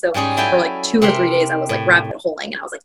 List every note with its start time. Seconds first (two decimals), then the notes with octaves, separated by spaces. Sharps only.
0.14 G#2 G3 C#4 G#4
0.37 F#3 E4 A4 G5 G#5
1.02 C3 C4 A#4 E5 C6
1.69 A2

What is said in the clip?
So for like two or three days i was like rabbit holing and i was like